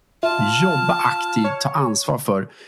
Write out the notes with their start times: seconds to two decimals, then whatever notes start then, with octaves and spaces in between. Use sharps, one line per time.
0.23 F4 E5 A5 F6
1.44 C#5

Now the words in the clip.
Jobba aktivt, ta ansvar för